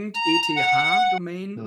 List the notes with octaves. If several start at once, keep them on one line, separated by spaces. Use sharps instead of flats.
A#5
F#5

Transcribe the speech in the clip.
.eth-Domain mhm.